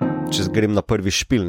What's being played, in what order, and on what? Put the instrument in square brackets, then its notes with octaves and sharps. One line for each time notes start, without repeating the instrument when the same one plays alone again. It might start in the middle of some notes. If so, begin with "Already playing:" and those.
[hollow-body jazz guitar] D#2 D3 F3 C4 D#4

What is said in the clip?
če grem na prvi špil.